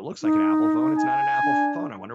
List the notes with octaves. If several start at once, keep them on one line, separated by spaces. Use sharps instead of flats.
D#4
G#5
D4